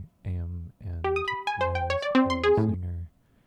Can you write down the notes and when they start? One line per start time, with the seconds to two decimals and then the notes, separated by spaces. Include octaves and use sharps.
1.04 G4
1.16 D#6
1.28 B5
1.47 G#5
1.61 C5
1.75 G5
1.90 C#5
2.02 D5
2.15 C4
2.30 C6
2.44 G#4
2.57 A2